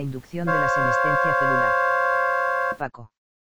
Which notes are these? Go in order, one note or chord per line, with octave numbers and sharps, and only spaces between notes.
C5 C#5 F5